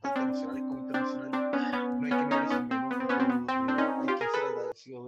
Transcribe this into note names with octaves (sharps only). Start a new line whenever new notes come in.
C#4
C4 D4
C4 D4
C4 D4
B3 C#4
B3 C#4
B3 C#4
C#4 D#4
B3 C#4
C4
B3
C4
B3 C#4
C4
B3
C4
C4 D4
C#4 D#4
F4 G4
G#4 A#4
A4 B4